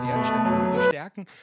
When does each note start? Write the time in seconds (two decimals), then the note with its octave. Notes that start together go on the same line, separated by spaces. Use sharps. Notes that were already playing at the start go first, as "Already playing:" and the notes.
Already playing: B2
0.16 A3
0.45 F#3
0.75 B4